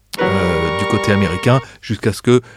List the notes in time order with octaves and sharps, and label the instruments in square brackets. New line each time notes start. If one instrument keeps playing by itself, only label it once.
[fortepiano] F#3 B4 [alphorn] G3 [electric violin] A#4 C#6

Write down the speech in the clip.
Euh, du côté américain jusqu'à ce que,